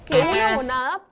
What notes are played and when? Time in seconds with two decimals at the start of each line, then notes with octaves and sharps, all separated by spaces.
0.13 D#3
0.22 E4
0.32 A3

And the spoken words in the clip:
que una abonada